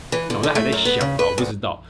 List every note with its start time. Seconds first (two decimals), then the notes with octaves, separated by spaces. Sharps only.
0.12 E3
0.30 D3
0.43 D3
0.55 A3
0.72 F#2
0.85 B3
1.01 C#3
1.19 B4
1.38 D2